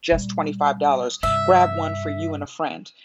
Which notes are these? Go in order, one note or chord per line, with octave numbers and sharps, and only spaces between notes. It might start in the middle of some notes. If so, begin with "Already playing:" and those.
A#2 G3
G2 C3 E5